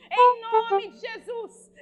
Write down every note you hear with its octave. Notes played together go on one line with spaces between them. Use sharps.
B4
A4
G4